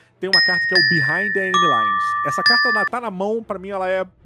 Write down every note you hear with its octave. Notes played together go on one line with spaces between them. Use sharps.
A#6
A6
D6
A6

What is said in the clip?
tem uma carta que é o Behind the Enemy Lines. Essa carta tá na mão, pra mim ela é.